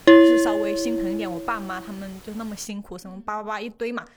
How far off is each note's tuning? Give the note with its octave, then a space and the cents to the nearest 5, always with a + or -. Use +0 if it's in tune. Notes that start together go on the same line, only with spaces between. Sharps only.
E4 +10 C#5 +0